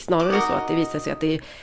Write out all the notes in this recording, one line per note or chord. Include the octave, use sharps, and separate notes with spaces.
D6
D#4 F#4 A#4 D#5